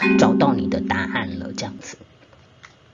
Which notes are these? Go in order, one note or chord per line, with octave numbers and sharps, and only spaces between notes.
G3 A3 C4 F#4 G4